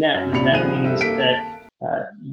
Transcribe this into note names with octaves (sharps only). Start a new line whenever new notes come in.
F#2
A#1 C3 D4 B5 C#7 F7
C2 D#3 F3 G#4 F#6 D#7
G2 C4 A4 E5
A#3 A4 B6 D7
A5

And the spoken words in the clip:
that then that means that uh,